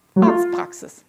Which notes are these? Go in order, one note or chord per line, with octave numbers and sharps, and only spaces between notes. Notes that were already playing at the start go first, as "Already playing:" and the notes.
F#3
A3
F4